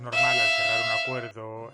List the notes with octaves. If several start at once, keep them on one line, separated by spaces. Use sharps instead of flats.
E5 F5